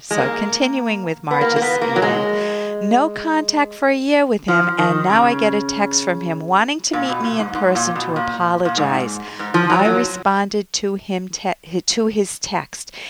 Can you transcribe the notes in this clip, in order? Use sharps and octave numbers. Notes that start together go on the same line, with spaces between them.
G#3
A#3
B3
A#3
A#3
B3
A#3
F#3
G#3
F3
D#3
C#3
A#2
B2
A#2
G#2
G#2
A#2
B2
A#2
A#2
G#2
G#2
F3
F#3
F#3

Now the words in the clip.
So, continuing with Marge's email, no contact for a year with him, and now I get a text from him wanting to meet me in person to apologize. I responded to him te- to his text